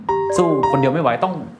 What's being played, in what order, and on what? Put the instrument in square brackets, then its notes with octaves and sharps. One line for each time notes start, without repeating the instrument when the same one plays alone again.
[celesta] G4 [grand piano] A#5
[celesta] D5
[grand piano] C6
[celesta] G4
[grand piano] A#5
[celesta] F5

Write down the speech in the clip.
สู้คนเดียวไม่ไหวต้อง